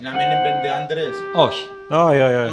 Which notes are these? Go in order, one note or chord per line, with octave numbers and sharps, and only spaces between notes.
C5 F#5
G4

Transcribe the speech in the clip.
Να μην είναι πέντε άντρες. Όχι. Όχι, όχι, όχι.